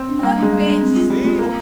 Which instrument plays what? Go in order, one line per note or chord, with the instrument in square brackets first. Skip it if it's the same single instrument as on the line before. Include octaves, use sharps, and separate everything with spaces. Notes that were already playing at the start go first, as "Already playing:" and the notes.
Already playing: [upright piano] C4
[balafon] D4
[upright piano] C4
[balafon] G3 [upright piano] A#3
[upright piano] G#3 [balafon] D4
[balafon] G3
D4
C4
F4
[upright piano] G3 [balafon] C4
[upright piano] G#3 [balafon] F4
[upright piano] A#3 [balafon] A#4